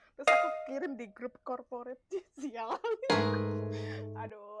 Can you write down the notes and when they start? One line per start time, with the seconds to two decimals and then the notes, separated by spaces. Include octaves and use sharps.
0.27 D#5 F5
3.10 G#2 A3 G#4 A#4 B4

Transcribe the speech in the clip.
Terus aku kirim di grup corporate sial. Aduh,